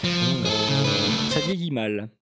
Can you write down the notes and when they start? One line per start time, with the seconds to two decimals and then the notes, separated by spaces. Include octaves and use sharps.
0.04 F3
0.45 G#4 A4
0.69 C#3
0.84 D4 B4
1.08 C#2 A3
1.31 C5